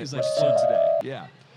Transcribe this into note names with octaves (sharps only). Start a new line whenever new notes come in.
C#5 D#5
D5 E5
D#5 F5
D5 E5